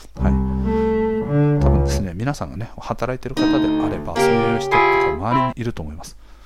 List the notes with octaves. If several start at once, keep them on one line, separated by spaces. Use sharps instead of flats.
C2
A3
D3
C#2
D2 D#4
C#3 A#3 G4
E4 F4 G#4
C4 E4